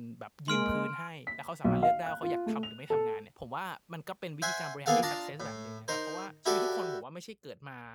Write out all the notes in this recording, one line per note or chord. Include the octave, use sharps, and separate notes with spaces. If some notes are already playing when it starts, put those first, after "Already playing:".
G#3 A#3 C6 F6 D7
B6
B1
F5
F#6
F4
A3
F7
A4
C5 E5 F#5 G#5
A#3 B3 G#4 A4 F5 F#5
D4 F4 A5 A#5 D#6
A2
D#4 A#4 C5
E4 F#4 G4 A4 D5